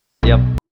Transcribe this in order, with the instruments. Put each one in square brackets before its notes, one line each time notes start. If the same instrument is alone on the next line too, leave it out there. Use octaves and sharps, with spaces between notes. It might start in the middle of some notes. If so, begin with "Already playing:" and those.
[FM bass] B1